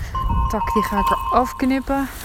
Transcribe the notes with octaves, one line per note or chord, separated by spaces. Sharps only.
F4 C5 C6
A#5
C6
A#5
C6
A#5
C6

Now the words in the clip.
tak die ga ik er afknippen.